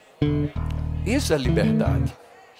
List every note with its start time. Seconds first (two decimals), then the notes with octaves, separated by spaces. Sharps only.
0.22 E1 D3
0.56 D#1
1.45 C#2 E3
1.60 D#3 A3
1.86 D#2 A#2 C#3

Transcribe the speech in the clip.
Isso é liberdade.